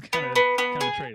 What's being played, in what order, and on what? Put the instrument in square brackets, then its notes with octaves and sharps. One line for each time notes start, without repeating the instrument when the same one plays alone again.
[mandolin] B3
B3
B3
G#4